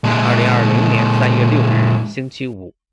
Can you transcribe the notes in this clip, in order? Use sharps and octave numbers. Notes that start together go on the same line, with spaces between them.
A#2 G#3